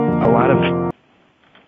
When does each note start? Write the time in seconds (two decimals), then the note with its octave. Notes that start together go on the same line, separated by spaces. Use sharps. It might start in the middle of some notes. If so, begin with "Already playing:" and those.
Already playing: D3 A#3
0.08 F2
0.23 C3
0.39 F3
0.54 F2